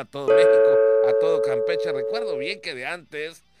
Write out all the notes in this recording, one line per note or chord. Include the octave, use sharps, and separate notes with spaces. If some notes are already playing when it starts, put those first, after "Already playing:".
A4 C#5